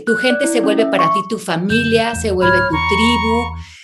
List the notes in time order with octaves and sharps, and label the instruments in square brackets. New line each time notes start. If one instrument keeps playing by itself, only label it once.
[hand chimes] F#6
D5
E4
C#4
E5
C#6
[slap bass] F#2 D3 D#3 [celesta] G6 E7
[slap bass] E2 A3
[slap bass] C2 G#2 E3 [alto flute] C#5 [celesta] B5 [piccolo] F6
[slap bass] E2 [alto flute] A#5 [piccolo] C#6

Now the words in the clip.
Tu gente se vuelve para ti tu familia, se vuelve tu tribu.